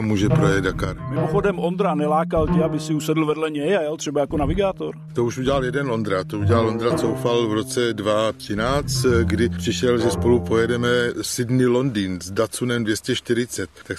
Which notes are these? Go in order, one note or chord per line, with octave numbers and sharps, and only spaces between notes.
C3
D#3
D#3
D#3
D#3
D#3
C3
D#3
F3
D#3
F3
D#3
F3
D#3
D#3
G2
A#2
D#3
C3
F3
D#3
C3
A#2
F2
G2
F2